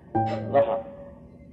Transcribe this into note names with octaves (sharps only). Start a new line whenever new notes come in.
A2 G5